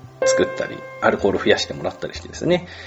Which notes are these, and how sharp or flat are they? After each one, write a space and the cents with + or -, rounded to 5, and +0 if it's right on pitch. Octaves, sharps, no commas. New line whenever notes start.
C5 +10